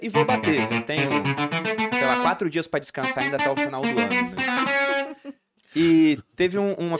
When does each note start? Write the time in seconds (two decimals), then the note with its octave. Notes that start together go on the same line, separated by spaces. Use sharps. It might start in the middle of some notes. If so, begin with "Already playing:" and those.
0.15 D3
0.30 A2
0.44 G#2
0.57 A2
0.71 A#2
0.97 C#3
1.11 D3
1.25 C#3
1.38 D3
1.52 E3
1.65 A3
1.79 A3
1.93 B3
3.03 C4
3.21 C#4
3.39 D4
3.58 D4
3.85 A#3
3.98 A#3
4.11 B3
4.38 C4
4.47 B3
4.57 C4
4.66 C#4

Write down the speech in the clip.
e vou bater. Eu tenho, sei lá, quatro dias pra descansar ainda até o final do ano, né? E teve um- uma